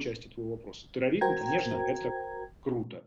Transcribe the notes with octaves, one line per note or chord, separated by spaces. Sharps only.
F#4 A#4 C5 G5 A#5 G#6